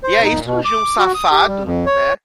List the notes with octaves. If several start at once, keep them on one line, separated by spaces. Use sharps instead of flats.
C5
D#4
B2
D6
F#4
D#6
G4
G3
F2
C#5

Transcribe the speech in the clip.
E aí Uhum. surgiu um safado, né?